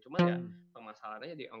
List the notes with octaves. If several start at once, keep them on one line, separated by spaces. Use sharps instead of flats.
F3